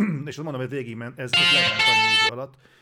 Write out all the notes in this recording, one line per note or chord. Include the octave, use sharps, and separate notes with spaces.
C5 F5
A4